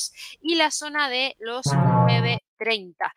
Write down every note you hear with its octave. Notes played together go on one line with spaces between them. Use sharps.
C#3
F3
B2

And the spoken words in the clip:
y la zona de los 9.30.